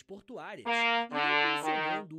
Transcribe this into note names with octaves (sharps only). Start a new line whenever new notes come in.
A#3
D3
D#3